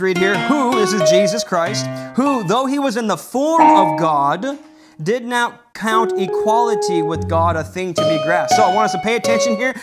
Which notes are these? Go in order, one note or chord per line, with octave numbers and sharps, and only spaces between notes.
F4
A#3
F#4
D#5
C3
A5
D#4 D#5 F#5 G#5 A#5
F#4
G#4
F#2
D#5
F#5
C#5